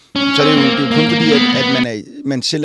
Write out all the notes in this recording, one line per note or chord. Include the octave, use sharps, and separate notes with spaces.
C#4
C4
A#3
A#3
A#3
A#3
B3
B3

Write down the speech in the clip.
Så er det, jo, det er jo kun fordi, at, at man, er, man selv